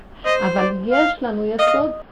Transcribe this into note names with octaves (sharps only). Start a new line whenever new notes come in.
C5 D#5
D5
F5
D#5 F5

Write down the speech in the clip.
אבל יש לנו יסוד